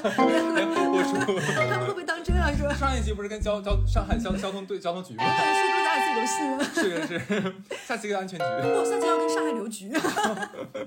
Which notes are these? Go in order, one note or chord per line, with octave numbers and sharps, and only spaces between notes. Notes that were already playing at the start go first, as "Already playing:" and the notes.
A#3 C4 E4 C6 G6
C#4 F4 C6
D3
B2 D#5 C7
C#2
C#2
G3
G1
D#4
A#3
G3
G4 A5
C5 F5 F6
C#4 A#4 F#5
D#4 A#4 E5 B5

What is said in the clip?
联合播出。他们会不会当真啊？说，上一集不是跟交交上海交交通队交通局吗我？感觉说多咱俩自己都信了。是是，下期跟安全局。不，下期要跟上海邮局。